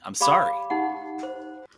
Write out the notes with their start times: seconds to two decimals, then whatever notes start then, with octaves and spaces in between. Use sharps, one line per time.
0.20 G4 D5 F5 B5 D6
0.70 D#4 G4 F#5
1.23 C5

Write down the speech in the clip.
I'm sorry.